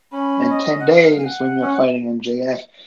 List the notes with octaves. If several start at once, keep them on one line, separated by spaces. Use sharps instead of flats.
C#4 B5
C#5
D#5
F#5
F5
G#5
F#5
C#4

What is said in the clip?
in 10 days when you're fighting MJF.